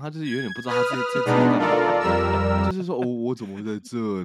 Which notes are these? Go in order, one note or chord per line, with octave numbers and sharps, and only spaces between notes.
G#6
B4 D#6 F6
B2 G#3 B3 D4 D#4 B4
F4 A4 A#4 D5
F2 G3 A#4 E6